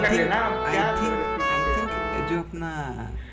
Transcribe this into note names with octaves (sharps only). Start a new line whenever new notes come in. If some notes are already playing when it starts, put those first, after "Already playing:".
Already playing: A2 E3 A3 F#4
B2 A3 A4
A2 F#3 A3
F#2 C#3 G#3 C#5
G#2 E3 A3 A4